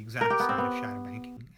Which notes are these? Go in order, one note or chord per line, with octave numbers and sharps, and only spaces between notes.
A#4
G4
B3
C4
B3